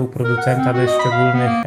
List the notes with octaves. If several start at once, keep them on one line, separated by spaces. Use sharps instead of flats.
A#4
F#5
C4
F#4
D#5
B5
F5
B3
A#3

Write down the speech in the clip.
u producenta dość szczególnych